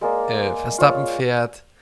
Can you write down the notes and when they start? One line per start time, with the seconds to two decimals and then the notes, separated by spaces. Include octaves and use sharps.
0.01 G#3 A#3 D5
0.78 F4 C#5 D5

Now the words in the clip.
äh, Verstappen fährt,